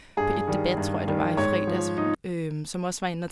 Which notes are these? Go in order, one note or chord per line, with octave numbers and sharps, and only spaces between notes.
G2 G#4
D#3 G3
G2
D#3 G3
G#2 C#5
F3
D#4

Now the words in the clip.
på et debat, tror jeg det var i fredags, øh, som også var inde og